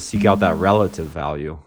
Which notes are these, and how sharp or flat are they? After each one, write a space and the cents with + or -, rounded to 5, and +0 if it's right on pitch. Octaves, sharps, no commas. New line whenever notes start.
G#3 -40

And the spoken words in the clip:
seek out that relative value,